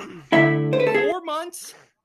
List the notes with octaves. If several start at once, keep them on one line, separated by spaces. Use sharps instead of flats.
D3 A3 E4 E5
C5
B4
A4
G#4